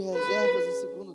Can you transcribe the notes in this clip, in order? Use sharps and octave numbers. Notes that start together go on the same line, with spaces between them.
B4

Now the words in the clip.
reservas no segundo